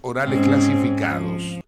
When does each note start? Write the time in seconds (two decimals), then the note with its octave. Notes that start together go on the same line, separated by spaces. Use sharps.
0.23 G#2 C4 C#4
1.05 F3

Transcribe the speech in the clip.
orales clasificados.